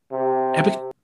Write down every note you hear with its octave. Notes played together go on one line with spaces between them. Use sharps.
C3